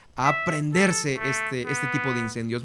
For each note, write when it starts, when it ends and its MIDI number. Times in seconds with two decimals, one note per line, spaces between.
0.24 0.57 76
0.73 1.02 69
1.17 1.49 57
1.66 2.30 59